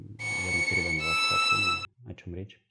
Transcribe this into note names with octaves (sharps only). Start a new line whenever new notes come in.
C#7
E6